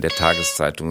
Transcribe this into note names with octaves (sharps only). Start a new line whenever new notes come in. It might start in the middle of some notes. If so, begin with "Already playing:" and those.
C#5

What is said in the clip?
der Tageszeitung